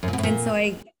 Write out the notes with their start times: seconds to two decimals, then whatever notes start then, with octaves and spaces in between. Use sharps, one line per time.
0.03 F#2
0.08 A#2
0.13 B2
0.18 A2
0.23 A#2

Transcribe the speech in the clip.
and so I